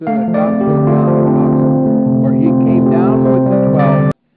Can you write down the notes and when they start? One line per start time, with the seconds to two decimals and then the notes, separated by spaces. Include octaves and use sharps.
0.07 A3 F5
0.28 F3
0.34 D5
0.47 C4
0.61 G4
0.67 D3
0.87 A3 F4
1.07 F3
1.26 C4 D4
1.47 D3
1.66 C4
1.86 A3
2.06 C3
2.27 C3
2.46 C4 F4
2.66 A3
2.86 C3 G4
3.06 C3
3.25 C4 C5
3.46 G3
3.52 D5
3.66 D3
3.79 D5
3.85 D3